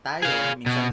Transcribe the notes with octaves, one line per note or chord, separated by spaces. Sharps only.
G#4 F5
B2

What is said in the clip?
tayo, minsan